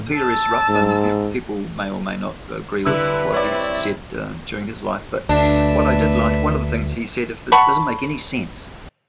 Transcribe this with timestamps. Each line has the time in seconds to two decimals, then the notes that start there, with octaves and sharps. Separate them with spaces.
0.16 A5 E6
0.69 G#2
2.85 D3 G3 E4 B4 E5 E6
3.32 C4 E4 C#5 D5
5.29 D2 A3 D4 B4 E5
7.52 F#5 A5 B5 C#6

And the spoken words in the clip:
Peter S. Ruckman. You know, people may or may not agree with what he's said uh, during his life, but what I did like, one of the things he said, if it doesn't make any sense,